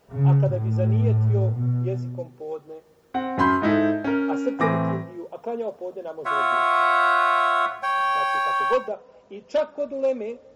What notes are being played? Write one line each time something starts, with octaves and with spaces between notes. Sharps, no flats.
C#3
A2
B2
C4 F#5
F#2 C#4 B5 C6 G6
G#2 D#4 E4 A4
C#4 A#4
A2 E3 C4 G#5 D6 A#6
F4 C#5 E5 F#5
C#5 G5